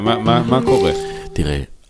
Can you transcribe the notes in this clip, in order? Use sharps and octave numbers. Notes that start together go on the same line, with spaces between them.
F#4
E3
A#3
G4